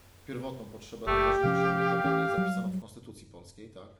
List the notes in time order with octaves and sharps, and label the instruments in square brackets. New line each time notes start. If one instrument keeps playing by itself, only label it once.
[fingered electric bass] F#1 [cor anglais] A3 [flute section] G4
[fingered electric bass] C3 F3 C#4 [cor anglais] F5
[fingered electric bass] E3 C#4
F#3 G3